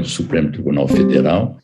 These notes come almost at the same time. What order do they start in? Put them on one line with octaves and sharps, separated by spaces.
C4 G#3 G3